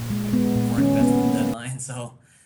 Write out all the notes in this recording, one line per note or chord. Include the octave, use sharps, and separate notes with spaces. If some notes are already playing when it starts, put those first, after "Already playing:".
Already playing: A#2
G#3
G#3 B3
A#2
D#3 C#4
A#3 B3
A#3